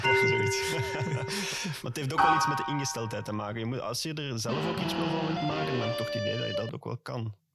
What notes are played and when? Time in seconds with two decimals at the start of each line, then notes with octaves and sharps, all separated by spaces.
0.03 G4 A#5 F#6 C7 F7
2.18 G5 A#5 C#6 D#6 F#6
4.49 A3 G4
4.77 F#3 E4
5.37 F5
5.50 D#4 G4
5.81 D5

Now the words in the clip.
Ja, ja, zoiets. maar het heeft ook wel iets met de ingesteldheid te maken. Je moet, als je er zelf ook iets wil van wilt maken, dan heb ik toch het idee dat je dat ook wel kan.